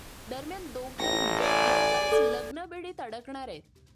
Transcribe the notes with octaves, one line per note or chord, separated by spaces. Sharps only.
A1 G5 A#6
B4 D5 G#5
A4 D5